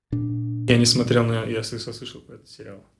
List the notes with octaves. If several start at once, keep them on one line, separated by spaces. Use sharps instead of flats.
A#2 D4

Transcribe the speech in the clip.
Я не смотрел, но я слышал, про этот сериал.